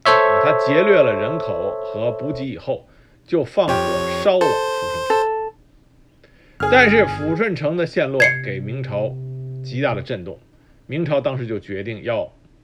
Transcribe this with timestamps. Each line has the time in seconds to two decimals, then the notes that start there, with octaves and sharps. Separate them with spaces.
0.06 A4 C5 C#5 E5
3.68 F2 F4 G4 C#5
4.41 A4 C5
5.10 A4
6.60 G1 G#4 F6
8.20 C3 G#6 C7 C#7